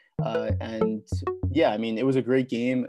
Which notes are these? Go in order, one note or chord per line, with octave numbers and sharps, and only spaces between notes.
D#3
B4
F#2
F#3 A4
F#2
F#4
F#2